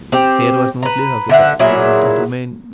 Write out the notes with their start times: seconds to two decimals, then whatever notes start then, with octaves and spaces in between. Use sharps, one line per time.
0.12 C4 G4
0.83 B4 A#5
1.29 D3 E5 F#5
1.59 A#2 F#3 E4 G#4